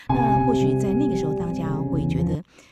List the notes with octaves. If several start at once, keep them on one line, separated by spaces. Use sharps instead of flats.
C3 G#5
C3
G3
C3
G3
C3
C#3
E2
F3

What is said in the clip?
那或许在那个时候，大家会觉得